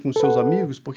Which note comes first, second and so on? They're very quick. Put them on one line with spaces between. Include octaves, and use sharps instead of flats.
A4 B4 F#5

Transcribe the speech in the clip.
com seus amigos, por